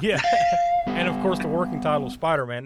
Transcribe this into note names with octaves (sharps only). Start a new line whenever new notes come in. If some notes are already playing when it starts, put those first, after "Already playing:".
F5
G3 B3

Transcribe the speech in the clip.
yeah, and of course the working title of Spider Man.